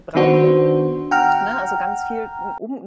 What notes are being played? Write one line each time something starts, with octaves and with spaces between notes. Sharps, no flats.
D#3 B3 D4 F#4 C5
F#5 G5 A#5 F6